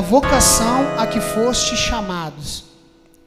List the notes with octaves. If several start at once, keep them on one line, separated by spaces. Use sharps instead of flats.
D3 F3 B3 G#4 C#5 D#5 E5 F#6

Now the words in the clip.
vocação a que foste chamados.